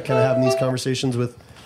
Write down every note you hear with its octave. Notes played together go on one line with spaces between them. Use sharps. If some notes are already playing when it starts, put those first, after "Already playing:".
A4 E5
G4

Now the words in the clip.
kind of having these conversations with